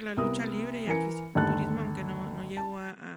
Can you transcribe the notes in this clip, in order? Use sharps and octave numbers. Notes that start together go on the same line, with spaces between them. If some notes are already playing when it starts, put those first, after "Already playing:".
C2 B3 A#4 D#6
E3 A#4 G#5 C#7
G1 D#2 A3 A4 F#6
A5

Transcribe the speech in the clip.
la lucha libre y al fisiculturismo aunque no no llegó a,